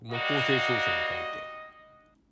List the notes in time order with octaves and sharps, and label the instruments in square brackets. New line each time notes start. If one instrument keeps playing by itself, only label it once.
[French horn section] G3 A#3 F#4 [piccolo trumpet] D#5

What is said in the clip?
もう公正証書に書いて。